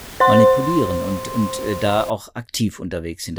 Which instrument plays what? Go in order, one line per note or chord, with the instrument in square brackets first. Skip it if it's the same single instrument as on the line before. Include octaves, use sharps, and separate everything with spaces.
[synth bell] C5 C6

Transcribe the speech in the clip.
manipulieren und, und äh, da auch aktiv unterwegs sind.